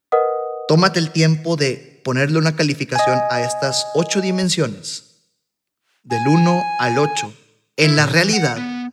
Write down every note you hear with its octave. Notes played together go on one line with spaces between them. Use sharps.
A#4 B4 D#5 F#5 D#6
D#5 G#5
G#5
E4
A#2
E3
F#5
B3